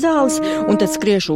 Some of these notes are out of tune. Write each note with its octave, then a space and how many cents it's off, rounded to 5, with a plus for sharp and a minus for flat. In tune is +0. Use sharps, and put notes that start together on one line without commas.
D#4 +0